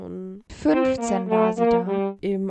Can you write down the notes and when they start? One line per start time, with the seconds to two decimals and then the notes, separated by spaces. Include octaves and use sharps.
0.70 C4
0.99 A#3
1.28 A3
1.58 A#3
1.87 G3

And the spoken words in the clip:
Und 15 war sie da im